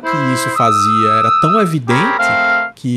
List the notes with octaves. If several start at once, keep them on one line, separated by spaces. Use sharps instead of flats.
E4 C5
D#6 E6
C4 G4 G#4 A#4 C#5 B5
A3 C4 A#4 F5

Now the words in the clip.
que isso fazia era tão evidente que